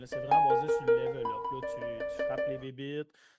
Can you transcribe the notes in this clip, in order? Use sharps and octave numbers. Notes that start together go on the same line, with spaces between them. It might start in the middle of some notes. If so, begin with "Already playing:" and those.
D5
G#5
A#4
A#4
A#4
F5
B5
B5
D5
D5
D5
D5
D5